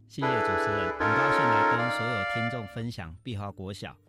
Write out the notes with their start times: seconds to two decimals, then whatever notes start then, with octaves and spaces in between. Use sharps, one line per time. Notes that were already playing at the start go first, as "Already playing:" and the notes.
0.22 D4 E4 G#4 A4 B4
1.00 C#4 D#4 F4 A4 A#4 C#5
1.78 D5 F5